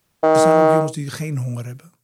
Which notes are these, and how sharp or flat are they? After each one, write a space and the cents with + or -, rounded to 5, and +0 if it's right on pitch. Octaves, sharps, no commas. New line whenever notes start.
D#3 +25